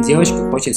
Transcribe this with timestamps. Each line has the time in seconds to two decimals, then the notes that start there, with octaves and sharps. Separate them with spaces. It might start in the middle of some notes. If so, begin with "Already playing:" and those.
Already playing: A#3
0.19 F#3